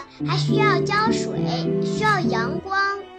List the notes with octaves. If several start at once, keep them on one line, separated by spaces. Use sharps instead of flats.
D3
A3 C#4 E4 G4
F#3
A3 D4 F#4
E3
G3 B3 E4
D3
F#3 A3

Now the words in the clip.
还需要浇水，需要阳光。